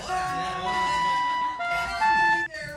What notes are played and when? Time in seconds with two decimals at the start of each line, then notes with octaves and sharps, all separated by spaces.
0.08 F#4
0.66 B5
1.60 F5
2.01 A5